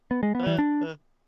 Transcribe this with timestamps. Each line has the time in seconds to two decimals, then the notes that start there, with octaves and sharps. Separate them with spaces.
0.11 B3
0.23 G#3
0.35 B3
0.47 E3
0.59 D4